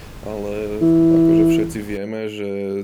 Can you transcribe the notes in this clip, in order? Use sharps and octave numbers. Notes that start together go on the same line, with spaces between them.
E3